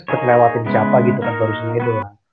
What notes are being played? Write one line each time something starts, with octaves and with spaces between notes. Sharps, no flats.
A#3 D#4 G#4 C#5
C#3 G#3 B3 E4 B4
A#3 D#4 F#4 A#4
B3 F#4 B4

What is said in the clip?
sempat lewatin siapa gitu kan baru Semedo kan.